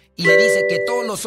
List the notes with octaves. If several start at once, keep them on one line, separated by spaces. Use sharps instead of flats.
G4 B4 D5 B6